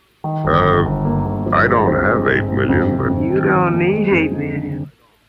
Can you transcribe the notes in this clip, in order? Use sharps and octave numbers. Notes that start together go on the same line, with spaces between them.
D#3
G1
G1
G1
A#3
G1
F3
G#3
C4
G#3
G#2
G#2
F2
C3
F2
D#3
D#3
A#3
G#3
F2
D#4
D3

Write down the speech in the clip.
Uh, I don't have eight million, but You don't need eight million.